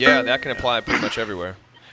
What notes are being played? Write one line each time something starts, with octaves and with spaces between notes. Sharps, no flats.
C4 B4 E6 A#6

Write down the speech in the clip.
Yeah, that can apply pretty much everywhere.